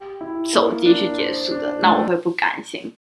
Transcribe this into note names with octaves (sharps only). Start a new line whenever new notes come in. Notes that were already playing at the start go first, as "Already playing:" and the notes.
Already playing: G4
E4
A#3
D4
C5
D4
A3